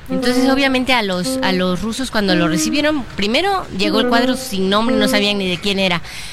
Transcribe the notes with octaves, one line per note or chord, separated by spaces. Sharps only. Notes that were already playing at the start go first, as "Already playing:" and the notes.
C4
B3
C4
D#4
D#4
C4
B3
C4
C4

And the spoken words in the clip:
Entonces, obviamente, a los, a los rusos cuando lo recibieron, primero llegó el cuadro sin nombre, no sabían ni de quién era.